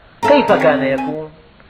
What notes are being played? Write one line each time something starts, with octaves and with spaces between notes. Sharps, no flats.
C4 A4 E5 F5 A#5
D3 C4
G4 C#5
A3 G#5